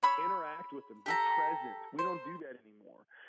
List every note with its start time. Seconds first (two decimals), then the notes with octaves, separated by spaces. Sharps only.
0.03 C#5 B5 E6
1.06 G4 A4 A#5
1.99 C5